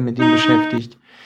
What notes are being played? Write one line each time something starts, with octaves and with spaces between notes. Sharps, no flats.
D#4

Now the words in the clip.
mit ihm beschäftigt,